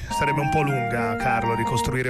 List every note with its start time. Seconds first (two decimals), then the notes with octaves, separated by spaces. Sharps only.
0.10 G#2 A#5
0.32 D#3
0.40 G5
0.54 G3
0.69 F5
0.77 A#3
0.98 A#3 F5
1.20 G3 G5
1.42 G#2 A#5
1.65 A#3 A#5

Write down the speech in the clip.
sarebbe un po' lunga, Carlo, ricostruire